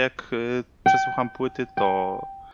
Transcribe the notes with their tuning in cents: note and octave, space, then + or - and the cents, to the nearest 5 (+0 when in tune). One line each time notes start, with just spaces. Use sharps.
G5 -30
G5 +0